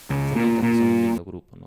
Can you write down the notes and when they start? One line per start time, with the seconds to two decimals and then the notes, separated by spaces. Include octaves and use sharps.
0.10 C#2
0.36 A#2
0.62 A#2